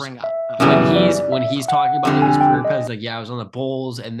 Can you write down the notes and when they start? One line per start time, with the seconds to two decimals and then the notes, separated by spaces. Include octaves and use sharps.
0.24 E5
0.60 F#2 C#3 E3 G3 B3
0.96 D5
1.32 E5
1.68 F#5
2.05 F2 D3 G3
2.22 G#5
2.41 G5
2.65 D#5